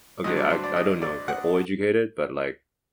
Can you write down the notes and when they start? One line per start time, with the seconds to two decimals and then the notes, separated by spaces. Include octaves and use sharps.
0.24 G2 D3 F#3 D#5
0.37 D5
0.50 C5
0.64 D5
0.76 D#5
1.02 D5
1.28 F#5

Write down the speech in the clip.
Okay, I, I don't know if they're all educated, but like